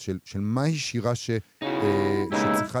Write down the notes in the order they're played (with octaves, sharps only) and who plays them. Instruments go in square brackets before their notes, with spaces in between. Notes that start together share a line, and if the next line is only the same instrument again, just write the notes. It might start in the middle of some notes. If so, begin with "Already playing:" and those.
[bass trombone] C#3 [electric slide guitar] D#4 F#4 [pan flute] E4
[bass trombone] C#3 [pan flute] G#3 [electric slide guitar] A#3 B3 G4 [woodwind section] D#4 E4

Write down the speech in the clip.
של, של מהי שירה ש... אה, שצריכה